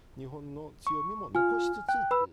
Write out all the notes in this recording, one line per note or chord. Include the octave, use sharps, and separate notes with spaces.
C#6
F4 G#5 F6
G5 F#6
B4 B5 E6